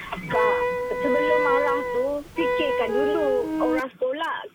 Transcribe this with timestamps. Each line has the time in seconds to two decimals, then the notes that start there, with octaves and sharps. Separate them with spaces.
0.31 B4
0.83 B4
2.38 B4
2.89 G#4
3.42 D#4